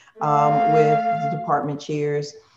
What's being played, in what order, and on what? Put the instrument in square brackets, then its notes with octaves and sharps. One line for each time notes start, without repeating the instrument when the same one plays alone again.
[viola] A3 F5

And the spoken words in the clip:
um, with the department chairs.